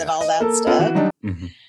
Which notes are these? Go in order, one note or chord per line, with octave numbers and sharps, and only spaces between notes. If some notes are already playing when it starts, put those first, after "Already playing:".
D#5
A#3 A4
B3 C#4 F4 A4 D#5
E3 F#4
F#3 G3 D4 D#4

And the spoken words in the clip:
and all that stuff, mm-hmm.